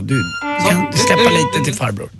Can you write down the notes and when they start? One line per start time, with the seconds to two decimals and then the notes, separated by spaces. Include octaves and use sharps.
0.12 F6
0.44 D4
0.95 B4